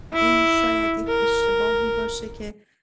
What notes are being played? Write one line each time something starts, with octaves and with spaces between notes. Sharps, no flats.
E4
A#4